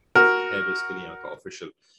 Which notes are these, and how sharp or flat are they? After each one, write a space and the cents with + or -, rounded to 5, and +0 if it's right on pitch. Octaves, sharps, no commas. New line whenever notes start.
F#4 +0 A#4 +5